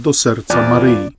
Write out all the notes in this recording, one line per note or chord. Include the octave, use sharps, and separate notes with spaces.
E2 A#3 C4 F4 D5